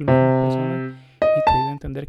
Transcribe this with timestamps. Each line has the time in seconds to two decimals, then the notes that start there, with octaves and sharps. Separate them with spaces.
0.08 C3
1.22 D#5
1.47 A5